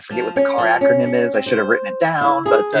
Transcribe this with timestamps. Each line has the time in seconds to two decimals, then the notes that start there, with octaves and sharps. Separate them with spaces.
0.10 F3
0.36 C#4
0.58 F3
0.81 C#4
1.04 C#4
1.34 C4
1.46 C5
2.21 E4
2.46 G#4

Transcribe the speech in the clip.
forget what the KARR acronym is i should have written it down but uh,